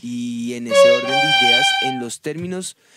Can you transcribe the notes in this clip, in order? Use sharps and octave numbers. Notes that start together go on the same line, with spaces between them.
C#5
G5